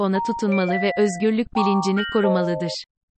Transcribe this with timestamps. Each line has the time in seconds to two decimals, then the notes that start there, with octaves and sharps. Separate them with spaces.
0.15 A#5
0.48 C#5 D7
0.68 F5 B6
1.55 G5 A#5 C#6 D6
1.97 F6 G6 A#6 F#7
2.23 C5 D#5 A5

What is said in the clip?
ona tutunmalı ve özgürlük bilincini korumalıdır.